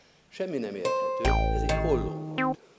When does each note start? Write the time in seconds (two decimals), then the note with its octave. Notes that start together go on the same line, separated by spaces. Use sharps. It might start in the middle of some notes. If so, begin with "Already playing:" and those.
0.85 C5
1.25 A1 G5
1.69 D#3
2.38 C4